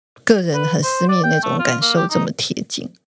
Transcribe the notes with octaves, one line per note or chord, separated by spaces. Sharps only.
B4
C5
D5
G5
A3
F4
A#3
G4
D#4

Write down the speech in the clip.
个人很私密的那种感受这么贴近？